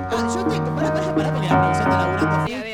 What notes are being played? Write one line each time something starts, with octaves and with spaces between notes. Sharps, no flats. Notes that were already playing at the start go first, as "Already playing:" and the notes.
Already playing: F#2
A#3
D#3
D#4
D#3
F#2
F#2
D#3